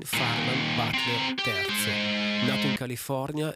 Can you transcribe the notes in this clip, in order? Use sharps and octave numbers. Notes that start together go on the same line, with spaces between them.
D#2 A#2
C4 A#5
G4
G#3 C5